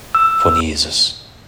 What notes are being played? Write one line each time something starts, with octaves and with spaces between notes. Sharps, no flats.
E6